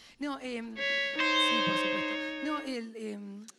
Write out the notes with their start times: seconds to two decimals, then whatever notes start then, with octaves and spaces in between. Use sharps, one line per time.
0.78 C#5 B6
1.20 D#4 C5 C#5